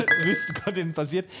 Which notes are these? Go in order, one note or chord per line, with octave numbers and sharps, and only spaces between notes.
G#6 B6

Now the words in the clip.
Wüstenkontinent passiert.